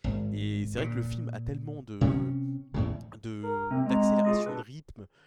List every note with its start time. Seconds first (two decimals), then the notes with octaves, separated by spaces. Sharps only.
0.04 G#1
0.77 A#2
2.01 C3 C#4
2.74 E2 A2 C#3
3.44 A#4
3.71 C3 C4
3.86 G#3 C4 F#4 A#5
4.25 F4 G#4 D#5
4.46 D4 A4 B4